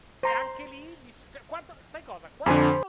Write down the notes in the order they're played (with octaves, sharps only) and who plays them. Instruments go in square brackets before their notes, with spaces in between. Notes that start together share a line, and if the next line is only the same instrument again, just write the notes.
[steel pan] C5 A#5 C6
[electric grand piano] F2 D3 [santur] C5 B5 [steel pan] G#5 D6